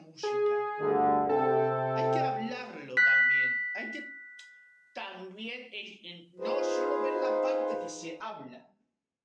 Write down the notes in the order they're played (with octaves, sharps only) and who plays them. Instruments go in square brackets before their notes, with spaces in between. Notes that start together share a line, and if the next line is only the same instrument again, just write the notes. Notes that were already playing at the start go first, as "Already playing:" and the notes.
[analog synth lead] G#4
[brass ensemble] D2 G2 D3
[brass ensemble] C3 G5 [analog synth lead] A4
[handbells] F#6 B6
[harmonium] D#4 F4 G#4 B4 C5